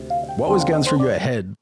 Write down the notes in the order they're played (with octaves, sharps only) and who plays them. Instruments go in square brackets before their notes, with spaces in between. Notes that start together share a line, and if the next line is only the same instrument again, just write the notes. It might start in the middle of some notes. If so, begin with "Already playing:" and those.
Already playing: [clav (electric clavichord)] D2 C3
F5
G5
D#2 D3 F3 C4
F5
D#5
C5
D5